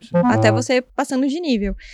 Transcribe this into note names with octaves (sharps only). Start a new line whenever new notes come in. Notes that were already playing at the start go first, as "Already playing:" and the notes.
F3
B3
A2